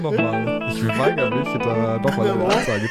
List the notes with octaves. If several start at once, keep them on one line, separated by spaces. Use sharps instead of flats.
E3 A3 E4 E5
G4 G5
D4 D5
E4 E5
E4 E5
G4 G5
E4 E5
E3 A3 B3 B4
D4 D5
B3 B4
G4
A3 A4
G3 G4
D3 G3 B3